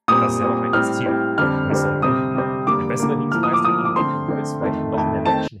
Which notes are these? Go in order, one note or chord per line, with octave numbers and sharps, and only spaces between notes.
A#2 G3 C4 D#6
A#2 G3 C4
A2 G3 C4 F6
A2 G3 C4
F2 D3 G3 C4 F6
F2 D3 G3 C4
C3 G3 C4 D#6
C3 G3 C4
D3 G3 A#3 D6
D3 G3 A#3
A2 F3 A#3 F6
D#6
D6
A2 F3 A#3 D#6
D6
D3 A3 C4 C6
D3 A3 C4
F2 D#3 A3
F2 D#3 A3
D#3 A3 C4 A5